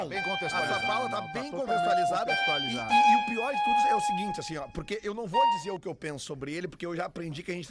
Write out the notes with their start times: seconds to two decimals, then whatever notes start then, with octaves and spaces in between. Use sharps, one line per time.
0.16 G5
0.46 G5
1.67 F5
2.28 G5
2.90 G#5
3.51 G#5
5.34 A#5